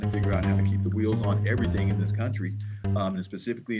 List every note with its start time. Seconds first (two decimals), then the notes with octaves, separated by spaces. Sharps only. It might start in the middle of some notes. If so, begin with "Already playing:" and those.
0.03 G#2
0.13 G#2
0.23 G2
0.33 F2
0.43 G2
1.12 A#2
1.23 G#2
1.58 G2
1.64 F2
1.77 G2
1.90 G#2
2.84 G2